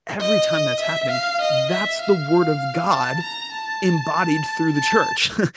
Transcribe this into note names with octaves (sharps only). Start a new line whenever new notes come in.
D#5
D#5
E5
F5
D#5
E5
F5
A5
A#5
A5
A5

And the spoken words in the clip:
Every time that's happening, that's the word of God embodied through the church